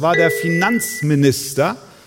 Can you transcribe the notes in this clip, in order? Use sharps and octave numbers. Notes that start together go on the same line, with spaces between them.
G#4 A#4 B6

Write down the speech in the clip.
war der Finanzminister